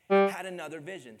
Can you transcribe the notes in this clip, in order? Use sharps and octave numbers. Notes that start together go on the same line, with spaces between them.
G3